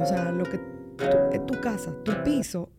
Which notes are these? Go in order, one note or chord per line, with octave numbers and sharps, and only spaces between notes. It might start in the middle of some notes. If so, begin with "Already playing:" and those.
Already playing: C3 F3 A#3 C#4
B4
A#4
E2 C#3 F#3 B3 D#4
B4
C3 E3 G3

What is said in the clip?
o sea, lo que tú, es tu casa, tu piso